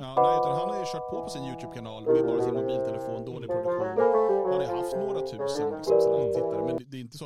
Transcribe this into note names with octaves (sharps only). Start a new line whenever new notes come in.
F3 B4 D#5 F#5 B5 D6
E3
D#3 E4 G4 A#4
A#2
B2
C3
F3
F3
F#3
A#3 A4 C5 F5 G#5 B5
A3
G3
F#3
F3
C3
C#3
D3
D#3
E3 G4 A#4 D5
E3